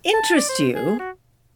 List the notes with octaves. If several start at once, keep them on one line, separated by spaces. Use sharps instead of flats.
A5
D5
C5
G#4
F#4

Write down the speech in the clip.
interest you?